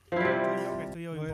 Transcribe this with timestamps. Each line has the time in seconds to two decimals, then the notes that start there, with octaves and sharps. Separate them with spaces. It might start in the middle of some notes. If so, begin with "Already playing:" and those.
0.12 F3
0.16 E4
0.20 G3
0.25 C3